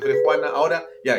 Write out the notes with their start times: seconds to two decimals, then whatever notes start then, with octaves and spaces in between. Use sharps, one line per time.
0.02 G#4
0.13 B4
0.25 C5